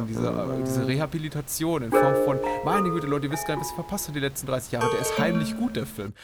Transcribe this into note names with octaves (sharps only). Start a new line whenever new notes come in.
A#1
C3
D4 F4 G#4 A#4 C5 D#5
F5 A#5
G#4 A4
E5 G#5
F4
A4 A#4 A5 C#6 D#6 G6
A4 D#5
F#3 A3 C#5 D7
A3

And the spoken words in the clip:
ja. diese, äh, diese Rehabilitation in Form von, meine Güte, Leute, ihr wisst gar nicht, was ihr verpasst habt die letzten 30 Jahre, der ist heimlich gut, der Film.